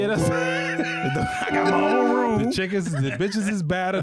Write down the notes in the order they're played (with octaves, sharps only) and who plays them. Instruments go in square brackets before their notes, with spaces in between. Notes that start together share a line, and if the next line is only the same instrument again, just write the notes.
[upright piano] E3 C5 [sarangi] F#5
[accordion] D4 [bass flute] G4 [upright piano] F5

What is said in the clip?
Yeah, that's I got my own room. the chickens, the bitches is better.